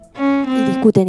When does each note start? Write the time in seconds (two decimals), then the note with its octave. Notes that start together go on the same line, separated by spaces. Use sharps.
0.16 C#4
0.47 C4